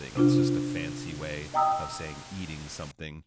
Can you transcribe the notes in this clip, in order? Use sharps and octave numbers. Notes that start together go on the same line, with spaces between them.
C3 D4 F4
D#5 G5 A#5 D#6 E6